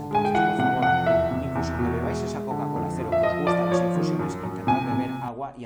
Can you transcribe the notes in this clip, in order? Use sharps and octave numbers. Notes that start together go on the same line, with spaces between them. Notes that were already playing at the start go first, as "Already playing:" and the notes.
Already playing: D3
G#3 G#5
G5
E3 F#5
C3 F#5
F2 F#5
E2 E5
C3
E2
B2
G#3
G#3
D3
F2
F3
E5
F3 D#5
F3 D5
F3 C#5
D#3
F#2
F#2
C3 G#5
C3